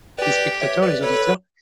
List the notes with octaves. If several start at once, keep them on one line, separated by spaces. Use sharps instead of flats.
G4 B4 D5
C#5 E5
B4 D5
A4 B4 C#5
A4 C#5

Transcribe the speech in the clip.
les spectateurs, les auditeurs